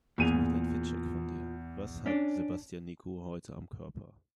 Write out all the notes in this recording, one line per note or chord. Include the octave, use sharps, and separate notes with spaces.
E2 A#2 G#4 D#7 F7
C#4 D4